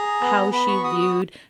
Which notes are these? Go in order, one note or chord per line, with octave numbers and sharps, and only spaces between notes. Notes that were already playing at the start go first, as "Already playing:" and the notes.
Already playing: G#4 A#5
B3
B3 B5
C#6
F#4 D#6
D#6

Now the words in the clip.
how she viewed